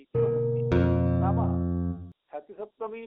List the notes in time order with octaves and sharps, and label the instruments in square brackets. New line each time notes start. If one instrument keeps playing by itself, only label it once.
[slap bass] B2 D3 A#3 [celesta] A#4
[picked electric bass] F2 [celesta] F4